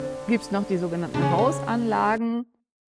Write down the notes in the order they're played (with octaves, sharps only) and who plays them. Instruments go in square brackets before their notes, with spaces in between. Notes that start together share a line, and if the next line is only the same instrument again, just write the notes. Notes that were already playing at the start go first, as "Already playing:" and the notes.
Already playing: [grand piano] D3 [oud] C4
[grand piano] C#3 [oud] D4
[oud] C#4
C4
C#4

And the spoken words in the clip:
gibt's noch die sogenannten Hausanlagen.